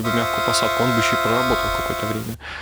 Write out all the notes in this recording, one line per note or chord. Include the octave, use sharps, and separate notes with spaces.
F4 C5 E5 C#6 D#6